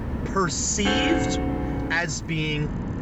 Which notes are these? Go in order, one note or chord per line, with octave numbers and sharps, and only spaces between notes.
C#4 D#4 F#4 A4 C5